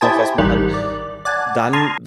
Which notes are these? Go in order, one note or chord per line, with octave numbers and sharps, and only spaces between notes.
E4 G4 C5 D#5 G#5 A5
G#1 D#3 G3 F#6
D5
D5 F#5 G#5 A5
A5 A#5 C6 D#6 F6 G#6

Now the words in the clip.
noch was machen, dann